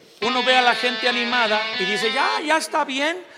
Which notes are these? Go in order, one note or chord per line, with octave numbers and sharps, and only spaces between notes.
C4
B3
A3
G#3
A3
G#3
A3
B3
C4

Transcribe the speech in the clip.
uno ve a la gente animada y dice, ya, ya está bien,